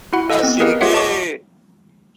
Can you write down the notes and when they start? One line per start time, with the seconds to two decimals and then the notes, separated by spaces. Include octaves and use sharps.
0.13 E4 F#4 F#5 B5
0.30 A4 D#5 E6
0.43 B3 C4
0.60 G4 G#4 A#4 B4 D#5 F5
0.81 F4 G4 C#5 E5 F#5
0.93 D#5 A5 C#6 D6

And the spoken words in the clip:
Así que